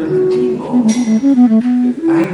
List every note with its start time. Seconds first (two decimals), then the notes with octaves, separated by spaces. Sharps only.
0.08 F#4
0.73 B3
0.83 A3
0.95 B3
1.06 A3
1.22 C#4
1.35 B3
1.49 A3
1.63 B3
1.97 C#4
2.01 E4